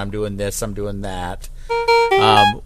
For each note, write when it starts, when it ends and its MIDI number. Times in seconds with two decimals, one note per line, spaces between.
1.70 1.83 70
1.88 2.06 70
2.11 2.34 67
2.37 2.48 80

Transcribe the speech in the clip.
I'm doing this, I'm doing that. Um,